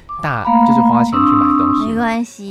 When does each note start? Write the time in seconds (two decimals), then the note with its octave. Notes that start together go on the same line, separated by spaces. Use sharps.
0.09 D6
0.45 A3 A#3 F5 A#5 B5
1.12 C4 D4 C6 C#6 D#6 E6